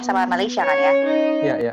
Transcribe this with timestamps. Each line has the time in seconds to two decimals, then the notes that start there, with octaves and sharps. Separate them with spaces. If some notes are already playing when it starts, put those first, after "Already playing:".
Already playing: B3
0.60 C#4 C#5
1.05 D#4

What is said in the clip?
sama Malaysia kan ya. Ya, ya.